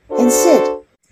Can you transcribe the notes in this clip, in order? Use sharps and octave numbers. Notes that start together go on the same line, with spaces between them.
D4 F#4 A4 C5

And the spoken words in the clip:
and said,